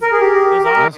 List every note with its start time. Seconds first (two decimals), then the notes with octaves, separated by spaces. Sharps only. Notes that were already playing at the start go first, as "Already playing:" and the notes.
0.02 A#4
0.12 G#4
0.20 G4
0.65 A#4